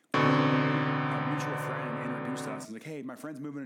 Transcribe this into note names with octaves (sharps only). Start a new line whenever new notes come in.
A1 B2 D3 C4 C#6